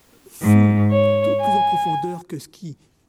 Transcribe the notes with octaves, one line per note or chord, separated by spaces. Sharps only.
G#2
C#5
G#5